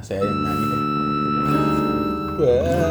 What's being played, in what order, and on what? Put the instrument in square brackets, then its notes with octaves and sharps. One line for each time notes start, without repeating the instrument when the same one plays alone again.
[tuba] D2 [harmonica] E6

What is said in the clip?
saya yang nyanyi deh. Oke deh. Wah.